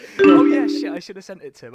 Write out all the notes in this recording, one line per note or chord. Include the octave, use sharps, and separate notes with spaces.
D4 E4 G4